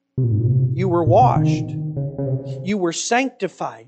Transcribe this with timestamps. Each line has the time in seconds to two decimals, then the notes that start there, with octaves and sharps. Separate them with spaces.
0.18 C3
0.24 A#2
0.32 G#2
0.39 A#2
0.47 C3
1.06 A#2
1.22 C3
1.36 D#3
1.97 C#3
2.18 C#3
2.26 C3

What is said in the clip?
You were washed. You were sanctified.